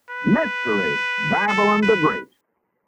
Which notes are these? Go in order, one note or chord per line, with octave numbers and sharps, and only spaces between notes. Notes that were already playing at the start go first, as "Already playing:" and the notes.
B4
A4
B4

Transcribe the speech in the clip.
Mystery, Babylon the Great.